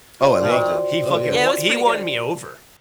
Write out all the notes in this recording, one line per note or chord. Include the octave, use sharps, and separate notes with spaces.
F4 F#4 C5 D5 G5 C6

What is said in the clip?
Oh, I loved uh, it. He Oh, fucking yeah. Yeah, it he pretty won good. me over.